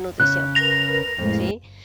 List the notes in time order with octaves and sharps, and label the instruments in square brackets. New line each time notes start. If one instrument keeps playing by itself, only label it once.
[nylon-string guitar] C#3 [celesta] F#6
[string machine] A#4 B4 [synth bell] A#6 F7
[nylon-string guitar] F2 [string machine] A2 G#3 F5